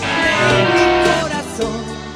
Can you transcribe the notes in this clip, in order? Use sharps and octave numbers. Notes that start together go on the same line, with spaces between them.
A2 C#4
E4
B2 G#3 D4
G3
D#4 F4 F#4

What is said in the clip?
de mi corazón,